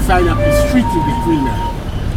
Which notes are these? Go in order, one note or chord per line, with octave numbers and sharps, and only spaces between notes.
D6
D5
A#5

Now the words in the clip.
signed up this treaty between them.